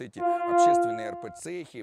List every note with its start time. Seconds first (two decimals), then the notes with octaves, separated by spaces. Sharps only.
0.19 F4